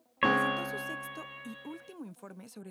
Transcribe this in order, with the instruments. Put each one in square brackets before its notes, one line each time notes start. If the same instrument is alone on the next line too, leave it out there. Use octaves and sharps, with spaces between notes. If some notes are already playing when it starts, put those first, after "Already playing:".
[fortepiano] C#2 G#3 C4 [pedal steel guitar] C#5